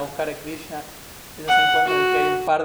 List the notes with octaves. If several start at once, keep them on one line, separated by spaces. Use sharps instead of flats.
F#5
F#4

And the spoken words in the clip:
buscar a Krishna, ellas encuentran que hay un par